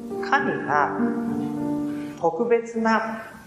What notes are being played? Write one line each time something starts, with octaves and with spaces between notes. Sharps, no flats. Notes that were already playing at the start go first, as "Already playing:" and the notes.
Already playing: G2 A#3
G4
D3
G2
A#3
D3
D4